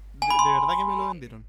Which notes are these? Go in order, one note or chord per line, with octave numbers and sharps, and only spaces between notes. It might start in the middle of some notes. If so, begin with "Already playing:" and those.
G#5
B5
C6